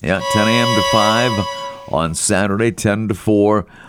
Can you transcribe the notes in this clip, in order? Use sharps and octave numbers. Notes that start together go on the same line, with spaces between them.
C#5 B5